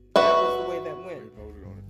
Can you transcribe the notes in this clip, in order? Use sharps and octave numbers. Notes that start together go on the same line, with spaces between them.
F#4 B4 E5